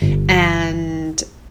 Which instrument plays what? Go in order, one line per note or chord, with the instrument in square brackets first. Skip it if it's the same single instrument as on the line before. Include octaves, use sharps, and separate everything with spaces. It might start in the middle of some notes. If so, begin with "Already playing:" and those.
[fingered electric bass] G1